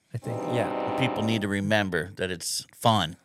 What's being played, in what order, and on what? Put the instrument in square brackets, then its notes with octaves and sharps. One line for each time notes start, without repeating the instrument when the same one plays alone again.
[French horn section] E2 G2 B2 C4 D4 D#4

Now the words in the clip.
I think. Yeah. People need to remember that it's fun.